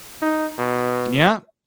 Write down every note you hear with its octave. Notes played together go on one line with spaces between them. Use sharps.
D#4
B2